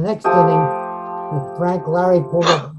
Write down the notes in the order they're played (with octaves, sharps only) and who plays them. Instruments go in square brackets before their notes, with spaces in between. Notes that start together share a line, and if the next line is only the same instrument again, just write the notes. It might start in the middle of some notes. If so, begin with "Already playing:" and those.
[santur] F3 A3 G4 D#6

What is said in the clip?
next inning, Frank Lary pulled up